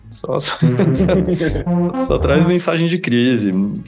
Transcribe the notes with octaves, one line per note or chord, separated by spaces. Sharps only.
B2
C3
D2
G1
F3
C4
G#1
D#2
F3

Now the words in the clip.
Só, só, só, só traz mensagem de crise.